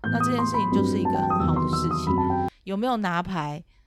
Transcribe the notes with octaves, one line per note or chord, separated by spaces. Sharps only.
A2 E3 B3 G6
D#6
C6
B5
G2 F#3 A3 C4
A5
G5
A5
D#6
E2 C3 D#3 F#3 B3 E6
C6
E6
D#6
F#2 F#3 C4 B5
A5
G5